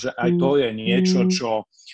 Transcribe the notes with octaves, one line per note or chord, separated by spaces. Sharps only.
F3
F#3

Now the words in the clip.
že aj to je niečo, čo